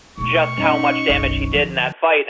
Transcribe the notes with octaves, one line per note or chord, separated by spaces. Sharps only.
B2 A3 C#6
C#4 D#4
F#1 B1
D3 F3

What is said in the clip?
just how much damage he did in that fight.